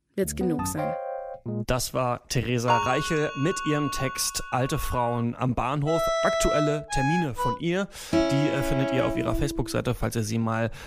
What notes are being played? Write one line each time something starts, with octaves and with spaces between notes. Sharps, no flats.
D2
B3
G#1 F#2 A5 D#6
C5 C#5 D#5 F5 G5
A#2 G#3
G#4 A#5 C#6 F#6 F7
E5
G#5
B4
C#4 E4